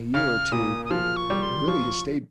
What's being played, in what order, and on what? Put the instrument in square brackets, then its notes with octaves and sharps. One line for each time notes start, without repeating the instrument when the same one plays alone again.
[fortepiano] C#3 [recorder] F6
[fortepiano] A#2 [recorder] D#6
[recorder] D#6
[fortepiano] F3 [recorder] F6
[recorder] C#6
[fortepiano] G3
[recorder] C6
[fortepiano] F3 [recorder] C#6